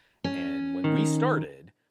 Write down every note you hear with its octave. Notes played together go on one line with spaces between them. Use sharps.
C#4
D#3